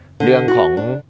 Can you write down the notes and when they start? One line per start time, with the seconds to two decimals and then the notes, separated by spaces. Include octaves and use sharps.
0.20 D3
0.48 F#4
0.77 D4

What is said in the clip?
เรื่องของ